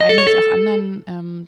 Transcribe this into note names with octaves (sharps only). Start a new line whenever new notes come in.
D#5
A4
C#5
A4